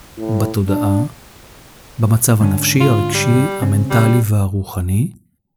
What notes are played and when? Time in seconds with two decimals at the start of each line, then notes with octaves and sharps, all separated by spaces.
0.18 A2
0.68 D4
2.41 G#2 D3 C#4
2.80 F4
3.14 G3
3.62 C#3 C4
3.90 G3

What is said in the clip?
בתודעה, במצב הנפשי, הרגשי, המנטלי והרוחני,